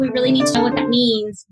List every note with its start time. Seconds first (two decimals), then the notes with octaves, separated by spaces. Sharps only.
0.08 A3
0.24 C3
0.40 D3 D5
0.55 F2 A4
0.71 D3 C5